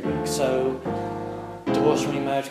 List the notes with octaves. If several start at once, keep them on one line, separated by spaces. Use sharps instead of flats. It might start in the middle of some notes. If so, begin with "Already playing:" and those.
D#2 D3 F3 A3
G#1 G#2 F3 A#3
C#2 B2 G#3 C4 E4